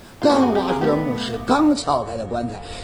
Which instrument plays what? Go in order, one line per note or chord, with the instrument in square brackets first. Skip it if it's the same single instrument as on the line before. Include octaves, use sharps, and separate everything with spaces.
[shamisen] F4
[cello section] A#3 C4 [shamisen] E4 F#4
[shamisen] A4
F#4 G#4
G4 A4
G#4 A#4
[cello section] A3 B3 [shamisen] G4 A4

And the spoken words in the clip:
刚挖出的墓室，刚撬开的棺材，